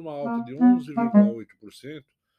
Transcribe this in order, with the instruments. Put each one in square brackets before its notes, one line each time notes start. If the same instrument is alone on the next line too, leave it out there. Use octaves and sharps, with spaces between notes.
[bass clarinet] A#3
B3
A#3
G#3